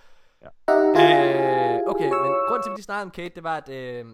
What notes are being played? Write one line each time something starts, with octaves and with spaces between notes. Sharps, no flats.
D#4 G4 E5 F#5 A#5
E4 F4 G4 G#4 F5 G#5
C#5 C#6 E6